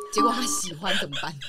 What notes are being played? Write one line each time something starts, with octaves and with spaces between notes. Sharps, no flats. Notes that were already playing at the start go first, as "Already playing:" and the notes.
Already playing: G#4
D4 D6